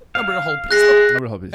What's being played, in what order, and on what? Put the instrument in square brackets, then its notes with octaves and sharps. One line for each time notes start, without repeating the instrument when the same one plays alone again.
[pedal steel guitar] F5
[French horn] G#4 [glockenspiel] F#6 A#6 C7